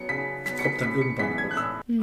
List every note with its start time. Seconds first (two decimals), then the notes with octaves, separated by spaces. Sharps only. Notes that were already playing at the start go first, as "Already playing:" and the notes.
Already playing: F#3 B3 C#7
0.09 C#3 B6
0.46 F#3 B3 B6
0.59 C#7
0.64 B6
0.83 A2 B6
1.01 C#7
1.19 E3 G#3 B3 B6
1.38 G#6
1.51 F#6
1.56 A2 E6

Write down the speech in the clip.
kommt dann irgendwann hoch. Mhm.